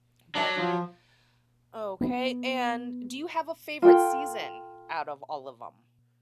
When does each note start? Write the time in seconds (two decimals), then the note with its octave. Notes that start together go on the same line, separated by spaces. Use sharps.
0.35 F#3 D4
0.57 F3
2.01 B3
3.82 F4 A4 G5